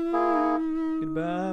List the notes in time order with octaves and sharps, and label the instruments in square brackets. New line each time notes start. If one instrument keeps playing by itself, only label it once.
[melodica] A#3 E4 G#4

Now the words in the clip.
you. Goodbye,